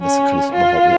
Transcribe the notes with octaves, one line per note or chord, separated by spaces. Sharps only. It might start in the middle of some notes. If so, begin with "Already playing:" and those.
Already playing: C#4
F4